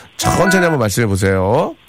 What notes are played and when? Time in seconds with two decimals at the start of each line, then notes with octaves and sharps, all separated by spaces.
0.23 E4 F#5
0.47 F#6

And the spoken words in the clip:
천천히 한번 말씀해 보세요.